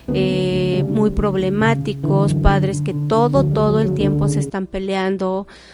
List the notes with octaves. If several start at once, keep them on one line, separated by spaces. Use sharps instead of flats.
D2 B3
D2
D2
C#3 G3
D2
D2
D2
C#3
C#3
D3 E3
F#2
D3
D3
D3
D3
D2 F#3
G3
D2
F#3
C#3
F#3
D2 D3
C#3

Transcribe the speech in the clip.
eh, muy problemáticos, padres que todo, todo el tiempo se están peleando,